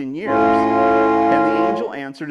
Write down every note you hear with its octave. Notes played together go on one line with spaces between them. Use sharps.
A2 C#4 F4